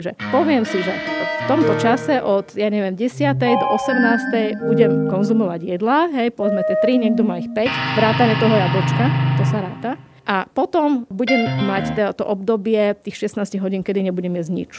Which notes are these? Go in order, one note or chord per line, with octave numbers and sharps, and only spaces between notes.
G#2
D#4 E4
D#4 E5
A#2
D#3 A3
C3
C#5 G5 G#5 C6
G3 C4 C#4 G6 A6
G#3
D#3 G#3 C4 A#4
D#5
A#3
C3 D#3
F5
C3
C4
D#2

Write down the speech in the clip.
Že poviem si, že v tomto čase od, ja neviem, 10. do 18. budem konzumovať jedlá, hej, povedzme tie 3, niekto má ich 5, vrátane toho jablčka, to sa ráta. A potom budem mať to obdobie tých 16 hodín, kedy nebudem jesť nič.